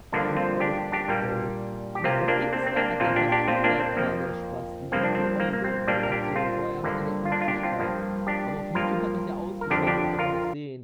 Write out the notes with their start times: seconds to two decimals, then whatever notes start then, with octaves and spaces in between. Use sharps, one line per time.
0.13 G2 D3 F3 A#3 D4
0.36 C4 F4
0.60 D4 G4
0.92 D4 G4
1.08 A#2 G3 A#3
1.95 G4
2.04 C3 A#3 C4 F4
2.28 A#3 D4
2.53 C4
2.66 C4
2.76 A#3 D4
3.00 A#2 A#3 C4 F4
3.16 D4 G4
3.32 D4 G4
3.48 C4 F4
3.64 A#3 D4
3.80 C4
3.97 F2 F3 A#3
4.92 G2 F3 A#3 C4
5.04 D4
5.15 C4
5.40 A#3
5.53 A#3
5.64 C4
5.87 A#2 G3 A#3 D4
6.03 A#4
6.12 D4 G4
6.36 C4 F4
6.84 G2 D3 A#3
7.25 F4
7.32 A#3 D4
7.41 F4
7.48 D4 G4
7.63 C4 F4
7.80 G2 F3 A#3
8.27 D4 G4
8.75 G2 F3 A#3 F4 A#4
9.61 A#4
9.70 F2 D3 F3 D4 G4
9.87 D4 G4
10.19 F4 A#4